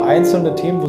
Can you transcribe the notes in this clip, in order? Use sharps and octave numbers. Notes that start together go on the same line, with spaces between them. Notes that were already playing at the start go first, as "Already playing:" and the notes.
Already playing: F2 D3 G3 F4
F#4